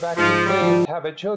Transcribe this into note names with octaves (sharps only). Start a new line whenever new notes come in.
G#2 F3
G3
F3